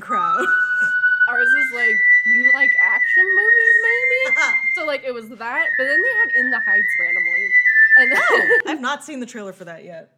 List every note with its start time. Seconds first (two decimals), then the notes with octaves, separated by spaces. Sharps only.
0.09 D#6
0.23 E6
0.37 F#6
0.51 F#6
1.35 G6
1.56 C7
1.78 B6
3.03 A#6
3.87 C7
5.56 B6
5.65 A#6
5.73 A6
5.83 A#6
6.29 A#6
6.40 A6
6.62 A#6
6.82 B6
6.90 C7
6.99 B6
7.08 C7
7.16 B6
7.24 C7
7.33 B6
7.66 A6
8.02 C7
8.14 B6
8.26 A#6
8.38 A6